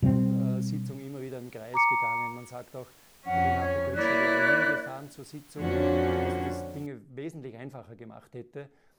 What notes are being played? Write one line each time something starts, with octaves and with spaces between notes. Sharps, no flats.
B2 G3 A#3 C4
A#5 D6 C#7
F2 C#4 F#5
C#5
A#3 E4 C#5 D5 F#6
F2 A#2 D3 C#4 D4 F#4